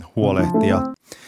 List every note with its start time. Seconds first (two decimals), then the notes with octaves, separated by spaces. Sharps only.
0.22 C3
0.39 F3
0.54 A3
0.70 C4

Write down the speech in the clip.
huolehtia–